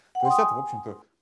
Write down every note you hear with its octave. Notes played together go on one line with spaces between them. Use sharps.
F#5
G5
C6
D#6
G#5